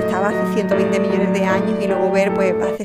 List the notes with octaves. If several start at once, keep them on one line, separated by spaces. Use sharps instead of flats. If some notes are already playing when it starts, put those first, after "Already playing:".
Already playing: A2 F#3 D#5
F#3 D#5
A2 D5
F#3
A2 D5
F#3 G4
A2 A4
D5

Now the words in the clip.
estaba hace 120 millones de años y luego ver, pues, hace